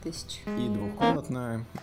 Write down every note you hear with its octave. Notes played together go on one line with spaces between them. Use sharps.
G#3
A#3 C4 C#4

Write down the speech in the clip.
тысяч. И двухкомнатная